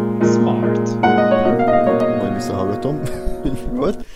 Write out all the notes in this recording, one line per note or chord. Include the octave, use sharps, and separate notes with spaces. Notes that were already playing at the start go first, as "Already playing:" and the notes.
Already playing: A#2 G#3
A#2 G#3
A#2 G#3
A#2 G#3 F#5
D#5
C#5
B2 A#3 D#5
F5
D#5
F5
B2 A#3 C#5
D#5